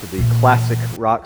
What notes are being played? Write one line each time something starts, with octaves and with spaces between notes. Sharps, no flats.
A#2 E3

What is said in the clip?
to the classic rock